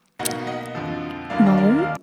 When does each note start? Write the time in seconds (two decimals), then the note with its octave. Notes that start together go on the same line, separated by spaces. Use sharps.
0.19 B2 A#3 D#4 D#5 F#5
0.47 D#5 F#5
0.75 F2 D3 F3
1.30 D#2 D3 F#3 A#3 D5 F5
1.46 D#5
1.57 A#4 D5
1.79 F5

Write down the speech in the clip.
Warum?